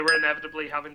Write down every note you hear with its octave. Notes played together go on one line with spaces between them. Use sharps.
G#6